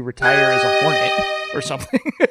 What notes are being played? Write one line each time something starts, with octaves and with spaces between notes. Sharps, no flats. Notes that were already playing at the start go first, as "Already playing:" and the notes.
G4 D#5 F#6 G#6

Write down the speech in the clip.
retire as a Hornet or something.